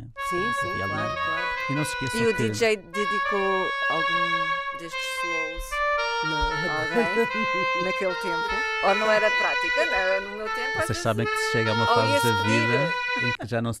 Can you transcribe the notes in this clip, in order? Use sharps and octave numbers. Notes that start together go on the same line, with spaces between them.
C#5
C#5
D#5
C#5
B4
C5
B4
C#5
D5
C#5
C5
C5
D5
A#4
A#4
A4
B4
C5
A#4
A4
B4
A4
A4
A#4
A#4
B4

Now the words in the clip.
Portanto, sim, sim, claro, claro. E não se esqueçam E que... o DJ dedicou algum destes slows não. Alguém naquele tempo? Ou não era prática? No, no meu tempo. Vocês sabem que se chega a uma fase da vida em que já não se